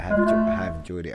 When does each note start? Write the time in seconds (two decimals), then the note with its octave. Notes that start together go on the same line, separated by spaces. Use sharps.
0.10 G#3
0.18 F4
0.26 A3